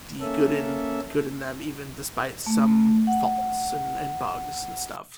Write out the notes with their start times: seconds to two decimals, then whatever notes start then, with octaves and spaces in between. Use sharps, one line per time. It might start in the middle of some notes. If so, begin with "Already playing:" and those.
0.21 A#3 C#4 A4 E5
2.46 A3
3.07 F#5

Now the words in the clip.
the good in good in them, even despite some faults and, and bugs and stuff.